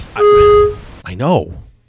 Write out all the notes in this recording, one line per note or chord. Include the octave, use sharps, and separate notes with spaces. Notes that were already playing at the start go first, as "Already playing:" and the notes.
G#4